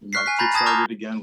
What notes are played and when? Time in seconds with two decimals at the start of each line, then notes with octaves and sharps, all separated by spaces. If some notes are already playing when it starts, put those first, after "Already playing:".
0.13 C#6 F6 F#6 B6 C7
0.26 G#5 F#6 B6
0.39 A#5 B5 G6 A6 A#6
0.54 A5 D#6 G#6 A#6
0.66 A#5 C#6 D6 F6 G6